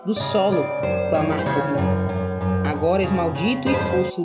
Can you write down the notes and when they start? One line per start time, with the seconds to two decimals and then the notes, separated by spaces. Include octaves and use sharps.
0.16 D5
0.20 C#3 D#5
0.52 C#3 D5
0.83 F#2 C5
1.14 E3 C#5
1.32 B4
1.39 C5
1.46 C#3 C#5
1.78 F#2
2.09 F#2
2.41 F#2
2.72 F2
3.03 C#3
3.35 C#3
3.66 F2 C5
3.74 B4
3.80 C5